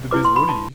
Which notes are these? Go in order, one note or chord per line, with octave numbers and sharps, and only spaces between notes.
E4 B4 D6
C6
B5
A5